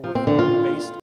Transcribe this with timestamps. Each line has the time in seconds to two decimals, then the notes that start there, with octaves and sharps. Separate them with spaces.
0.04 F3
0.15 C4
0.27 D3
0.39 F4